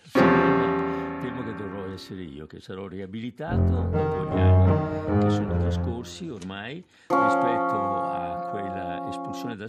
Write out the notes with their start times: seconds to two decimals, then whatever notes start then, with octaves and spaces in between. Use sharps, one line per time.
0.15 E2 C3 F3 G3 C4 C#4
3.50 F1
3.92 D#3
4.30 F#2
4.67 D#3
5.07 G#2
5.47 F2
7.10 F3 C#4